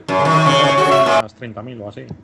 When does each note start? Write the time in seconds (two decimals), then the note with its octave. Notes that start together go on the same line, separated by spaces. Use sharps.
0.08 F#2
0.25 D#3
0.46 C#3
0.64 C#3
0.78 F#4
0.91 E5
1.06 A#2